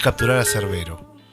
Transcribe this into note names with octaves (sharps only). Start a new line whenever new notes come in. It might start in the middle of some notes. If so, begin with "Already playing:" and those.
G#4 F6 G#6
G#4 G6 A#6